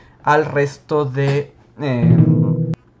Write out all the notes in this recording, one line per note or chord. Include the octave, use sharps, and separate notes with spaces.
E3
B2
D#3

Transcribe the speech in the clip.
al resto de, em,